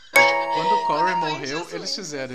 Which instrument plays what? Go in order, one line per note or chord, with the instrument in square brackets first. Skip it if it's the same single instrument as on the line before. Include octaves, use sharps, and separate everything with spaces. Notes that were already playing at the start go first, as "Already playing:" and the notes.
[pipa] E3 C#5 [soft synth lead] A#5 [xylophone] C#7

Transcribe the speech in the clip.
Quando o Corey morreu, eles fizeram.